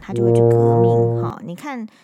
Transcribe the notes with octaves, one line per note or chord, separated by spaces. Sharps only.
A#2